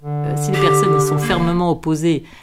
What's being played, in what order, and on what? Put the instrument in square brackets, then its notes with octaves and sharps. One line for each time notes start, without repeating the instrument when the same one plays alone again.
[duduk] D3
[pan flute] G4
A#3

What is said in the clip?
si les personnes y sont fermement opposées,